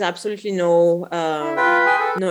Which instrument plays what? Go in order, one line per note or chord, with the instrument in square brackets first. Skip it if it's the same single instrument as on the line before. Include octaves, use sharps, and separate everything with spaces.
[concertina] E4
[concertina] F4 G5 [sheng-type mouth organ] B4
[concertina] G#4 G5 G#5
A4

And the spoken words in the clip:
absolutely no um, no